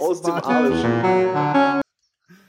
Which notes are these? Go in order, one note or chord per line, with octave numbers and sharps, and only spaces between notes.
B3
E2
A#2
F#3
D3
C#4